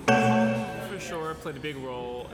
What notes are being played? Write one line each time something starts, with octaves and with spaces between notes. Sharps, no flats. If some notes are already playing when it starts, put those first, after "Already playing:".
B2 A3 C#5 F#5 G6 E7